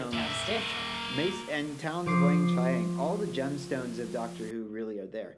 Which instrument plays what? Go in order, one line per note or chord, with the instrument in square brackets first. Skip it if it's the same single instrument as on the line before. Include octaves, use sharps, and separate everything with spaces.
[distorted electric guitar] A#3 E5
[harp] F3 D6 C7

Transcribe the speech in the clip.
Fantastic. Mace and Towns of Weng-Chiang. All the gemstones of Doctor Who really are there.